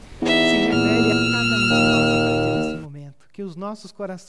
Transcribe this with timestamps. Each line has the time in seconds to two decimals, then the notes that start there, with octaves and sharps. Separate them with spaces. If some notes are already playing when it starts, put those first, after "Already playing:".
0.22 E2 D#4 E5
0.73 A#2 E6 F6
1.70 D#2